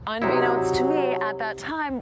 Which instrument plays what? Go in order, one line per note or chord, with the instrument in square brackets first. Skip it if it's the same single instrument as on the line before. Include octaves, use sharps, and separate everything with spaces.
[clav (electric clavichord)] C3 D#4 E4 [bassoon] F#3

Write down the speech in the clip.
unbeknownst to me at that time,